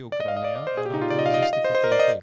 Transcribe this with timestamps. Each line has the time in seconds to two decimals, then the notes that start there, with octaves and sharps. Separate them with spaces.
0.12 D5
0.20 D#5
0.28 F5
0.37 D#5
0.44 D5
0.56 D5
0.67 C5
0.77 G#4
0.85 G4
0.94 D#4
1.01 F4
1.10 D5
1.19 D#5
1.26 F5
1.34 D#5
1.43 F5
1.53 D#5
1.64 C5
1.75 C5
1.84 A#4
1.92 D5
1.99 D#5